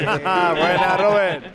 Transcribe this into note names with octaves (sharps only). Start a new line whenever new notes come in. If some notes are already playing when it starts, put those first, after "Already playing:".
F4 F#4 G#4
A4 C5 F5 G#5
G5 A#5 B5
G#5 A5